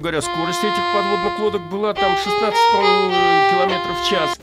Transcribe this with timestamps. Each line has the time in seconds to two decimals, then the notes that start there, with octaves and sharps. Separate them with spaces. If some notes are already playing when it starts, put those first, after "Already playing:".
0.24 F4
1.96 G4
2.25 G#4
2.54 A#4
2.83 G#4
3.11 G4
3.70 F4